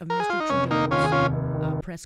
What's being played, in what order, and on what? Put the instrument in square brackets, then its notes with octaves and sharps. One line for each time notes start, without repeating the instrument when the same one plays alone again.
[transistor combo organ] A#4
G#4
F4
D#4
[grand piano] F1 [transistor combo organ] C#4
[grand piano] D#3 [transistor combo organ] A#3 D#4
[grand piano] D#2 [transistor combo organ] C#4 F4
[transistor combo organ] G#4
[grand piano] F1 [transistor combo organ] C#4 F4
[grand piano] F1
D#3